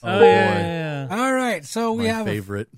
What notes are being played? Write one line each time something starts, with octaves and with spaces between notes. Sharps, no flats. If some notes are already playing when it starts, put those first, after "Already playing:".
A#4 G#5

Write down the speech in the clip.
Oh, yeah, boy. yeah, yeah. All right, so we My have a, favorite.